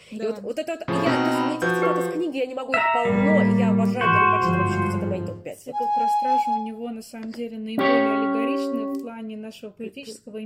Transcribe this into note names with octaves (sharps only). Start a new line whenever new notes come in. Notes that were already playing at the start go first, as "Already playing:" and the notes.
A2 C#3 F3
B2 C4 D#4
B5
F3 F#4 B4 G6
G4 B4 C#6
E5 A#5
A2 G3 A#3
G#2 E3 F#4 C5
G1 G#2 F3
G#5
C#4 G4 C#5